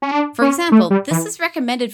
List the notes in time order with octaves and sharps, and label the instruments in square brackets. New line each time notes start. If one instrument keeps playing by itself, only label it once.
[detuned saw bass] C#4
D4
C#4
A3
G3
E3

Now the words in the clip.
For example, this is recommended